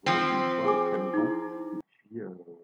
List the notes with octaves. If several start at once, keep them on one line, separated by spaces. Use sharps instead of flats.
F3 C4
G#4 G#5 D6
D#4 E4